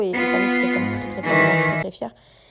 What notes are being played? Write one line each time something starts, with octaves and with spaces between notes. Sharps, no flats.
B3 F4
G#2
D#3 E3